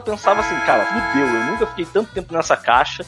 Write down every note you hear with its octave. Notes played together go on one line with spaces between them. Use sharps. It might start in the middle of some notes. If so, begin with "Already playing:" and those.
E4 A4 F5 G#5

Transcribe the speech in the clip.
pensava assim, cara, fudeu, eu nunca fiquei tanto tempo nessa caixa.